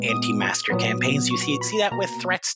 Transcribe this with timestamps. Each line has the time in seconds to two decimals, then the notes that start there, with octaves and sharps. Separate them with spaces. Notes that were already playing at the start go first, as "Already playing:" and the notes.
Already playing: A#2 G#3 B3
0.09 D#6
0.70 A#2 F#3 B3
1.31 C#6
1.61 B5
1.91 B2 A#3 A#5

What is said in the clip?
anti-masker campaigns. You see see that with threats